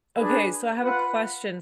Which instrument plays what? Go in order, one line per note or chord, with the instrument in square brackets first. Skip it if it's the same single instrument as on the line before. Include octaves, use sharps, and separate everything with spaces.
[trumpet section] D4 G#4 B4
F4 B4 F#5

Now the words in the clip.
okay so i have a question.